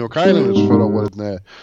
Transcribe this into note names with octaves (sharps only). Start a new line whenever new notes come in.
G3
G3
G#2
G#2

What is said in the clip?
York Islanders förra året när